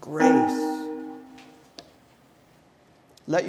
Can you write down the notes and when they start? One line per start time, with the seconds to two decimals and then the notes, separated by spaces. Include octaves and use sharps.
0.20 C4 D#4 A#4 G5 G#5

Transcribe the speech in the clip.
grace. Let